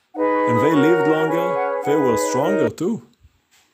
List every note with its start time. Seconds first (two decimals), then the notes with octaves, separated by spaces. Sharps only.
0.15 D#4 G#4 B4 F#5
0.34 C#6
0.53 D#6
0.71 C#4 F#4 A#4 C#6
0.99 A#5
1.27 C#4 G#4 B4 G#5
1.55 F#5
1.83 D#4 G#4 B4 F#5
2.20 C#5
2.39 D#4 A#4 C#5 D#5